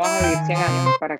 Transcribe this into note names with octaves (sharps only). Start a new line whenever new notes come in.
E4
E2 G5
D#3 G#5
F3
C3 C4
C5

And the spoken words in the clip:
vas a vivir 100 años, ¿para